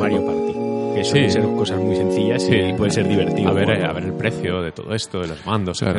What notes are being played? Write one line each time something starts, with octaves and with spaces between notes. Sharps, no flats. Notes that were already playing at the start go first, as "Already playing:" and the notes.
Already playing: A#3 C#4 G#4
A#2 A#3 C#4 G#4
F#3 C#4 F#4 A#4
D#3 F#3 A#3 C#4 G#4
D#3 F#3 A#3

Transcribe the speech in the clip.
Mario Party. Que suelen Sí. ser cosas muy sencillas Sí. y puede ser divertido. A ver, jugarlo. a ver el precio de todo esto, de los mandos, Claro.